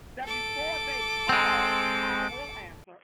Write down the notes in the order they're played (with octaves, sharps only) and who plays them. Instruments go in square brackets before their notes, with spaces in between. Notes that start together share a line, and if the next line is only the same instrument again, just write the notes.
[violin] A4 D6
[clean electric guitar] G#3 C4